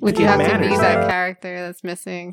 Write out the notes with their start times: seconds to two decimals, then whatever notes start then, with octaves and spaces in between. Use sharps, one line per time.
0.06 A3
0.17 G2 A4
0.28 G4 B4
0.38 G2
0.55 F3
0.71 A3 G4 B4
0.79 E5 G5
0.95 D5 F5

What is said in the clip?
would it you have to be that then. character that's missing?